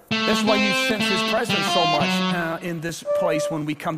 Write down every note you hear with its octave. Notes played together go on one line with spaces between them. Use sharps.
A3
C4
A3
G3
F4
F#3
D5